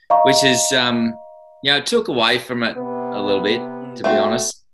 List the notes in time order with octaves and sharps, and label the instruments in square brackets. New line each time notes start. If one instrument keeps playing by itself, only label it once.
[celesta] D#5 F5 A#5 C#6
[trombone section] C3 B3
[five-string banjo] A3 C4 F#4